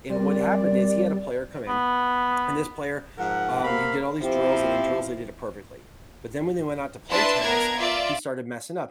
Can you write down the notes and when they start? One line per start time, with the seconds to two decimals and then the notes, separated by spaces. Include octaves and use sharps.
0.10 G3 C4 A#4 D5
1.68 B3
3.18 G#2 F3 A#4 F#5
3.63 C3 A#3 C4 A#4 F5 B5
4.22 F3 C4 E4 G4
7.10 D4 E4 B4 E5 A5 C6
7.40 B3 D4 A#4 G#6
7.77 F4 D5 E5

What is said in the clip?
And what happened is he had a player come in, and this player, um, he did all these drills, and in drills, they did it perfectly. But then when they went out to play tennis, he started messing up.